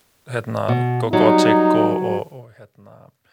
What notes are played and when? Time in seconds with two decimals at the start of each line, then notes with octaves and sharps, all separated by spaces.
0.68 B2
1.13 F#3 G3 D#4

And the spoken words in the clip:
hérna, Gogotic og, og, og hérna,